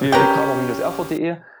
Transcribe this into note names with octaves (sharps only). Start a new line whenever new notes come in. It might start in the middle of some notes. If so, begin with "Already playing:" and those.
C#4 G4 A#4 B4 G5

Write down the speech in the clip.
www.graba-erfurt.de